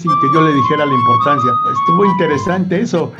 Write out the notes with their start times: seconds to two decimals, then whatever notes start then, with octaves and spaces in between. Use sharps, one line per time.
0.07 D6
0.35 C#6
0.63 C6
0.92 C#6
1.20 D#6
1.28 D6
1.37 D#6
1.75 C#6
2.04 B5
2.31 C6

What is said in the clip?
sin que yo le dijera la importancia. Estuvo interesante eso.